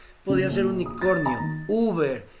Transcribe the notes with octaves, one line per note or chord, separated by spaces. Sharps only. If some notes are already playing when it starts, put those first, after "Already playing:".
C#3
A#1
D#6
A6
A#5
D#3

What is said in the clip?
podía ser unicornio. Uber,